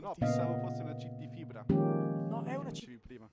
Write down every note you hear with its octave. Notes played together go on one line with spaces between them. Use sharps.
A#2 C#3 A#3 B3 D#5 F5
D#3 F3 G#3 A#3 C#4 G4